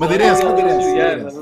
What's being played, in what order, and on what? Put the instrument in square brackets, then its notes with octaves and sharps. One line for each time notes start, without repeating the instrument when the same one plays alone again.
[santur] F#4 D5